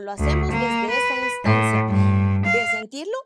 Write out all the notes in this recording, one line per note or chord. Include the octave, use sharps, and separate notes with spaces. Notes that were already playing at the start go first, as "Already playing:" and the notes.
D2
A#3
B4
A2
G2
F5